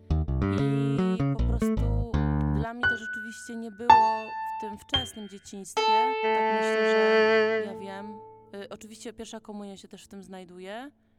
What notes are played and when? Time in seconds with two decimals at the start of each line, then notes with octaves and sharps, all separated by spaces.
0.10 D#2
0.28 C2
0.42 G2
0.59 C#3
0.98 F#3
1.20 C#3
1.39 A#1
1.62 A3
1.77 G#1
2.14 D2
2.83 F#6
3.90 A5
4.94 G7
5.77 A4
6.24 A3